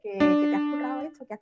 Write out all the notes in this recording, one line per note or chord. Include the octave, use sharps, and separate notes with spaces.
D4